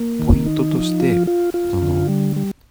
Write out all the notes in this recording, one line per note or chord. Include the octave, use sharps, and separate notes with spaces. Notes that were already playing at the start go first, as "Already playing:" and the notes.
Already playing: A#3
D#3
D#4
F3
F4
F4
F4
D3
G3
G3